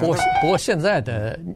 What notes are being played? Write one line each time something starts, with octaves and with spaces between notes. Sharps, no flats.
F#5
G5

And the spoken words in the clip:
不过，不过现在的